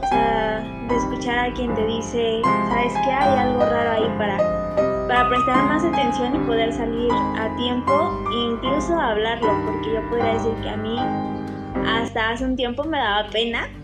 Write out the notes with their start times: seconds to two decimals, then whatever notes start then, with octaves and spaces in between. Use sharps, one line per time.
0.03 G5
0.11 C3 G3 G#5
0.88 F2 D#3 G3 B5
1.67 G2 F3 G#3
2.43 C3 F3 G#3 C6
2.70 B5
2.95 G#5
3.21 G#2 F3 G#3 G5
3.60 D#5
3.99 G2 D3 F3 G#3
4.39 D#5
4.77 C3 G3 D#5
5.16 D#6
5.36 D#6
5.54 F2 D3 F3 G#3 C6
5.93 G#5
6.32 F2 D3 G3
7.10 F2 D#3 G#3 B5
7.87 G#2 G3 C6
8.26 D6
8.65 C3 F3 G#3 C6
9.42 G2 D#3 G3 B5
10.20 G#2 G3 G5
10.97 F2 D#3 G#3 G5
11.75 F2 D#3 G3